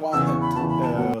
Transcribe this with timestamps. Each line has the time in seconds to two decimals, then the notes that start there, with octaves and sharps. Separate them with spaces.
0.13 E2 C#3 E3 E6
0.27 C#6
0.41 B5
0.55 E2 C#3 E3 A5
0.69 B5
0.82 A5
0.96 F#3 B3 F#5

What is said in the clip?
واحد آه،